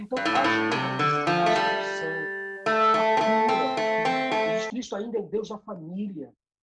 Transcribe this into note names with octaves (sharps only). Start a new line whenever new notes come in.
G2
A2
G2
A2
C3
D3
F3
A3
G3
A3
A3
C4
A3
C4
A3
C4
A3